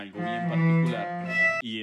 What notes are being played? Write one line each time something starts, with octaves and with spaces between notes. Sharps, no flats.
F3
E3
F3
E5